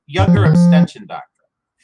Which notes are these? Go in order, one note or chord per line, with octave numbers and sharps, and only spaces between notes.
G2
F3
G#2
D#3
F3